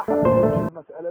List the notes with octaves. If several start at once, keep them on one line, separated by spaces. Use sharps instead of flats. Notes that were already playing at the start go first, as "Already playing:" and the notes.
A3 D4
A#2 C5
A3 D4